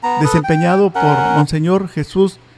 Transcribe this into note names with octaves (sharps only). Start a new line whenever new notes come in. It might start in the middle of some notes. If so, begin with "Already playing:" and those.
B3 A#5
A4 B4 D#6
G5
C#4 A#4 F#5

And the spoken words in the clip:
desempeñado por Monseñor Jesús